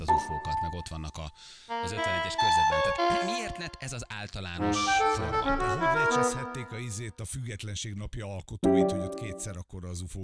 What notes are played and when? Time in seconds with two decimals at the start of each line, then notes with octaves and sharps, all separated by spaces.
0.08 A5
1.70 A#3
1.97 E4
2.38 A5
2.72 C#5
2.98 F4
4.57 G#2
4.75 D6
4.87 G5
5.00 A4
5.16 A2
5.32 A4
5.45 C#4
5.59 F#4
5.80 E4
5.95 A#4
6.10 B3
8.63 F#3 C#4 E4 G4
8.81 D5